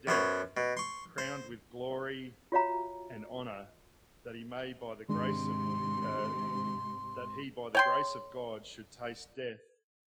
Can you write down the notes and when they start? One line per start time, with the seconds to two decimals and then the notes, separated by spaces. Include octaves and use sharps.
0.07 F#2 B3 C5 C#5
0.57 B2
0.77 C6 C#6
1.18 C5
2.52 F4 F#4 C#5 E5 F5 A#5
5.09 G#2 C3 D#3 G#3 D4 C6
7.75 C#5 G5 C6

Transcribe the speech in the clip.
death, crowned with glory and honour, that he may by the grace of, uh, that he by the grace of God should taste death